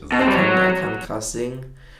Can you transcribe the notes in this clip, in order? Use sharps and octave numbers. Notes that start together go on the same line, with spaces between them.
B2
C4
G3
F#3